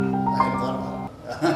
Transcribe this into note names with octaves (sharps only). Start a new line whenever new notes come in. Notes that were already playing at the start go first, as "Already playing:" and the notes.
Already playing: C2 C3 G3 F6
G5
A#5
C6
D6